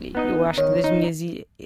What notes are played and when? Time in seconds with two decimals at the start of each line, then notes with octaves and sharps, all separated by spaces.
0.15 B3 D#4 D#5
0.58 D#3 C#5
0.84 D#4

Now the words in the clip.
eu acho que das minhas ilhas.